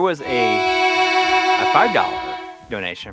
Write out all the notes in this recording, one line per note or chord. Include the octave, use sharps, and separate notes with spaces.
E4 F#4